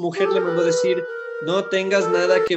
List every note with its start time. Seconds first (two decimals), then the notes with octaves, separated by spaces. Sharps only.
0.16 G4
0.26 A4
0.36 A#4
0.46 B4
1.07 A#4
1.99 A4
2.13 A#4
2.26 A4